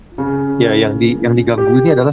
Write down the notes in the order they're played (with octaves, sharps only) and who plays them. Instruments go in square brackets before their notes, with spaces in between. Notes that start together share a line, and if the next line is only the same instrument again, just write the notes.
[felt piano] C#3
G4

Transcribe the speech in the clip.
Ya yang di yang diganggu ini adalah